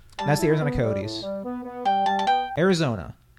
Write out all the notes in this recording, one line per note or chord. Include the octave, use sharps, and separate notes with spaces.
G3 A5
E4
B3
G3
A2
G3
B3
B3
G3 G5
G3 A5
A5
B3 G5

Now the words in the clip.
that's the Arizona Coyotes. Arizona,